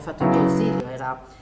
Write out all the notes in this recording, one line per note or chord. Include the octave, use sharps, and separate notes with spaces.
C#3 F#3 B3 E4